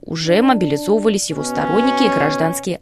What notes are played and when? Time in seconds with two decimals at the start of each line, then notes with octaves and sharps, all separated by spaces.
0.24 D4
1.33 B2 C#4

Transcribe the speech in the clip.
уже мобилизовывались его сторонники и гражданские